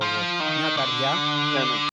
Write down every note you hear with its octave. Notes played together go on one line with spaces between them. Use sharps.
F3
D#3
D3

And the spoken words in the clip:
εγώ, μια καρδιά ναι, ναι.